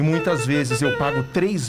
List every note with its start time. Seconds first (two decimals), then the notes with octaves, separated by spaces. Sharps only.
0.13 A#4
0.19 A4
0.29 A#4
0.39 A4
0.55 B4
0.71 A4
0.85 B4
0.95 A#4
1.04 A4
1.13 A#4